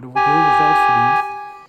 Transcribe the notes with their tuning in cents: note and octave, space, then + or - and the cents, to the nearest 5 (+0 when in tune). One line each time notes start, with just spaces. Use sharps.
G4 +0 G#5 +0